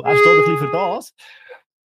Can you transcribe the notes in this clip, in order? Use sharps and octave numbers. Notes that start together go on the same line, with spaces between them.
G#4